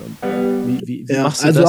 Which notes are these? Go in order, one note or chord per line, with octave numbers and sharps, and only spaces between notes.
G3 B3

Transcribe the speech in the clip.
Und wie, wie, wie ja, machst du also das?